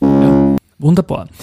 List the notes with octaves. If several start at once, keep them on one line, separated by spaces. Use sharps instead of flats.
C#2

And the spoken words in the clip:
Ja, wunderbar.